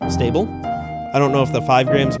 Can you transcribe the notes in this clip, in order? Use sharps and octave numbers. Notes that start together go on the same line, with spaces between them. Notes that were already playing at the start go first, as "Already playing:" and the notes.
F2 C3 D#3 G5
D#2 D#3 F5
D#2 D#3 F5
D2 D3 F3 D#5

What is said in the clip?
stable. I don't know if the 5 grams